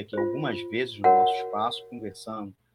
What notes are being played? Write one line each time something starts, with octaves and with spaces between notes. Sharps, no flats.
F4 C5
F#4 A#4 C#5 F#5